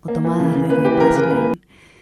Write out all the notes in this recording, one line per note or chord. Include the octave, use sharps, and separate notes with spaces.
A#3
E3
C#3
C#3
A#3 B4
E3 G4
C#3 A#4
C#3 B4
A#3 B4